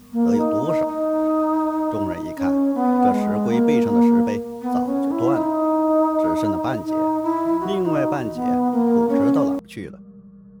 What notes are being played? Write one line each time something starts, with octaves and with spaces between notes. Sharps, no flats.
A#3
D#4
D#4
D#4
C#4
B3
G#3
A#3
A#3
B3
C#4
E4
D#4
D#4
E4
F#4
D#4
B3
A#3
C#4